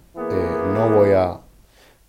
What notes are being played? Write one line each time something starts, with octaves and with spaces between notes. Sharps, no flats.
E3 A#3 B3 G#4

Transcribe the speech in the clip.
eh, no voy a